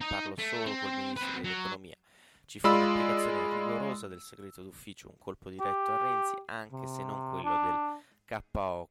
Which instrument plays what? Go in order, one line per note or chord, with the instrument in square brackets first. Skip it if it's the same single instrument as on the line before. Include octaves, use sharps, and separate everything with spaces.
[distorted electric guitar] D#4
A3
C4
C4 B4
F#3
[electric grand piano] G#3 F4 D5 B5 E6
[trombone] G4
C3
D4